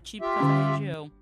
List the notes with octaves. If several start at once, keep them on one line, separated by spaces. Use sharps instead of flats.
F4 G4 E5
D3 C#4